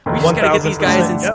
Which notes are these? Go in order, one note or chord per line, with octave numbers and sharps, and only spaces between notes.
F1 D#2 D#3
G2 D3 A3 D4 G4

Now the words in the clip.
We just gotta get these guys in yep.